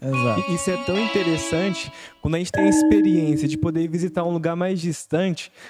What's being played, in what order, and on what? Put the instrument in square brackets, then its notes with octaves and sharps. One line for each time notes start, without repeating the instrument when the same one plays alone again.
[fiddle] C#4 F6 [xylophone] C#6 D#7
[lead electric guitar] E5 B5
[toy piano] D#4 D5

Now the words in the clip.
Exato. E isso é tão interessante quando a gente tem a experiência de poder visitar um lugar mais distante,